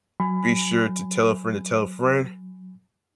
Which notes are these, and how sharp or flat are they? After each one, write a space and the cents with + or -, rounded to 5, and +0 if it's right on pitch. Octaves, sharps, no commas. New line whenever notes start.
F#3 +0 G#5 +0 B5 +25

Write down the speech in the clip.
Be sure to tell a friend to tell a friend.